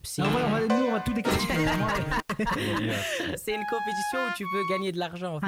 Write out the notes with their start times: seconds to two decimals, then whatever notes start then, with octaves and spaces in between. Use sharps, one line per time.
0.24 D2 A#2 F3 E7
0.70 B4 C5 D5 F#5 C6
1.25 C3 F#3 G3 A3 D#4 A#4
1.38 A#3 C6
1.56 D#3 D#4
3.50 G#5
4.12 F4
4.44 C#6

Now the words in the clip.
C'est, Ah, on va- on va- nous, on va tout décortiquer. hein. C'est une compétition où tu peux gagner de l'argent, en fait.